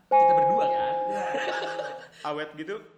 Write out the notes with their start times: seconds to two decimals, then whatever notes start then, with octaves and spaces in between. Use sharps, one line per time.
0.11 C5 G#5